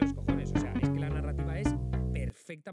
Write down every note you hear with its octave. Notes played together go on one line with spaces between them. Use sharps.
F#1 C#4
F#1 C#4
F#1 D4
B3
C#3 C#4
C#2
C#3
B1 D4
B1